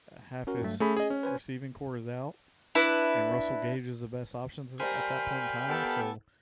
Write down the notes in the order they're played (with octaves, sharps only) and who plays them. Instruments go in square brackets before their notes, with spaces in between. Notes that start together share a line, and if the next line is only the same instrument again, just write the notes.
[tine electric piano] C#4 F#4 A#4
G2 F#3 A3
[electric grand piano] A3 G#4 B5 [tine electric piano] C#4
[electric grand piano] G#4 D#5
C#4
[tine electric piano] B4 C5 G#5
[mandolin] D4 E4 B4
[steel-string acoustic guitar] G3 A#4 C5 [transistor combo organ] F5 G5 B5 [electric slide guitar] G#5
[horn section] B3 G4 A4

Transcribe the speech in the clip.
half his receiving corps is out, and Russell Gage is the best option at that point in time. So